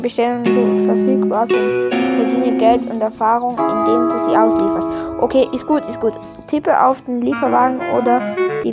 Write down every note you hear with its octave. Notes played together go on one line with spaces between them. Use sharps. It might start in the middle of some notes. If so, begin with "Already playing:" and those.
G#3 F#4
F#4 B4
A#3 C4 F4 F#4 C#5
C#4 E4 G#4
E4
E5
A#3
A2
A2
F4
B3
F4
G#3
F#4
D3